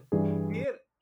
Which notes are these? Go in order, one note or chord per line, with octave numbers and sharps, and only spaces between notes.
G2 E3 G3 G#4